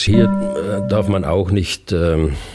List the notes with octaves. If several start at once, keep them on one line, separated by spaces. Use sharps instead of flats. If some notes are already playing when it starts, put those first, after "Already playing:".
G3